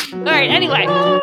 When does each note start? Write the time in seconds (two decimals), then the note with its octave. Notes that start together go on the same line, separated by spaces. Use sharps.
0.12 F#3
0.21 F4 B4
0.31 D3
0.49 B2 D#4
0.69 D#3
0.78 F#4 B4 D5 G#5
0.87 F3
1.06 F#3 D4